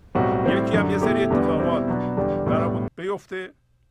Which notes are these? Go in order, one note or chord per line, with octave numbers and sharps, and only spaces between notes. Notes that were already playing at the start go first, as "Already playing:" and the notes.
B1 A2 G3 C4 F#4
A2 G3 C4 E4
F#2 D3 F#3
B2 A3 E4 G4
E2 D3 G3 B3
B2 G3 C4 E4
B2 F#3 B3 D4
E2 D3 G3 D4 G4
B1 A2 G3 B3 D4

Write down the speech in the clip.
یکی هم یه سری اتفاقات قرار بود بیفته